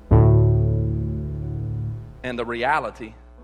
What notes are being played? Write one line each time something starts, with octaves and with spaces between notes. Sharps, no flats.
D2 A2